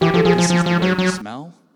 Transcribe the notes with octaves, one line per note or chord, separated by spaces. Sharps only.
E3 G4
F3 A4
F3 G#4
F3
F3
F3
F#3
F#3